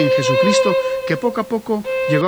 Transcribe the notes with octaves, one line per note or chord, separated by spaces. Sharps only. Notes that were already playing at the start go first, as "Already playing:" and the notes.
Already playing: C5
C5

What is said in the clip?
en Jesucristo que poco a poco llegó